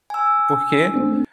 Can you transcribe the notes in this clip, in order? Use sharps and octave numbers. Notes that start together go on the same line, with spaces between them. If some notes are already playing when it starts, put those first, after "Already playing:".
G#5 E6
A3 C4 D4